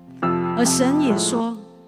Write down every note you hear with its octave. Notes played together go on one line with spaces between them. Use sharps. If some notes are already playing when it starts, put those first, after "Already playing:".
F2 C3 F3 E6
F2 C3 F3
A2 F3 G#3